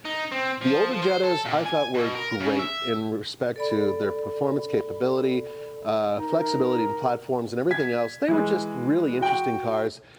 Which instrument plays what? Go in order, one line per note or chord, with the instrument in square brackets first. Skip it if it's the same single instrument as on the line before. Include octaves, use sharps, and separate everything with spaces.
[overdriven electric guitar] D#4
C4
F3
F3
C5
A4
A#2
G#5
B2
A#4
C#3
E5
[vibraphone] A4 D5 B5
[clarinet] D#4 [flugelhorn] A#4
[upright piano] G#6 B6
E3 G#3
[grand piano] F#4 G5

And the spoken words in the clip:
The older Jettas I thought were great in respect to their performance capability, uh, flexibility in platforms, and everything else. They were just really interesting cars.